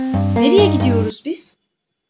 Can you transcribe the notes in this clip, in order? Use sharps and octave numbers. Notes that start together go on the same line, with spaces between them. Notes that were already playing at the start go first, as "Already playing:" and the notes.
Already playing: C4
G2
A#3
G2 D#4
G2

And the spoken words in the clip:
Nereye gidiyoruz biz?